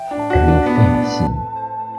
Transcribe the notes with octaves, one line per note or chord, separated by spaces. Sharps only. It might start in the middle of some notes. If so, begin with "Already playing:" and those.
D4
F#4
D4
B3
D4
B3
D4
B3